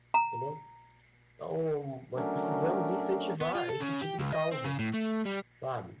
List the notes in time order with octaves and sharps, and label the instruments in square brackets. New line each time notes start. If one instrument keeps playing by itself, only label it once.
[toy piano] A#5
[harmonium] F#3 A3 C#4 D4 A#4
[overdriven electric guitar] B3
F4
A4
C#3
G4
C#2
D#5
C4
C#3
A2
A3
G3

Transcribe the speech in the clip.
entendeu? Então, nós precisamos incentivar esse tipo de causa, sabe?